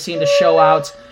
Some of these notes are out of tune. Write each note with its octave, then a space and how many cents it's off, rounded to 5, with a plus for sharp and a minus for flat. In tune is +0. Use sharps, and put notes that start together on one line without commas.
C#5 +40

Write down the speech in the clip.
seem to show out.